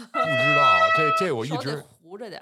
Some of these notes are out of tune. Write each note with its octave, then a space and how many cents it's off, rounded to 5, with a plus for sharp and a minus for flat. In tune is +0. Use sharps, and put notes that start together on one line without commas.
E5 -20